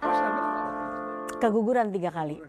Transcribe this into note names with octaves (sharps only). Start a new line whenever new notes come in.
F3 A3 D4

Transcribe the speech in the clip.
Pas hamil nggak waktu itu? keguguran tiga kali.